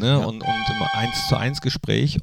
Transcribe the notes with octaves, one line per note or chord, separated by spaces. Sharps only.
G5 C#6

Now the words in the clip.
ne? ja. und, und im 1 zu 1 Gespräch